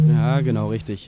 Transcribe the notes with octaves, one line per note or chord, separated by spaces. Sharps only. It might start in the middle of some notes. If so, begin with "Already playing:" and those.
Already playing: D#3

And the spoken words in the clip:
Ja, genau, richtig.